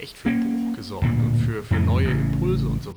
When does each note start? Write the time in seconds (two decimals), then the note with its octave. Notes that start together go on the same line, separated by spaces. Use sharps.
0.26 A#3 C#4
1.02 D1 G2 A#2
1.71 F2 A2 C#3 E3
2.05 A1 C#3